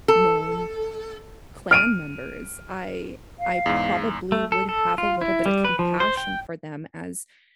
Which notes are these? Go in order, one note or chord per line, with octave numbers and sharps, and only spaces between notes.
A4
F6 D7 D#7
F5
E2 G#2
A3
A4
A4
F4
E4
G3
B4
F3
C5
G5